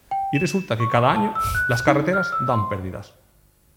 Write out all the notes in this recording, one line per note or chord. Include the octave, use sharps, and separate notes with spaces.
G5
E7
C#6
A5
E6
F#6
D#4
F6
E6
C6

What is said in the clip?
Y resulta que cada año las carreteras dan pérdidas.